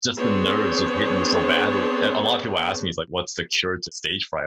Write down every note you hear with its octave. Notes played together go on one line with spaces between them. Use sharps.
B3 C4 D4 G#4 C5 C#5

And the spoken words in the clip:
Just the nerves just hit you so badly. A lot of people ask me, it's like, what's the cure to stage fright?